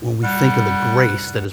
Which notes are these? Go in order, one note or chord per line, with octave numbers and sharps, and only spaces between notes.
G3 F#5